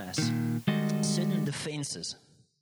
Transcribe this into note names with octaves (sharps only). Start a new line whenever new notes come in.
A#2 D#3
D#3 G3 G#3 F#4 A4 D#5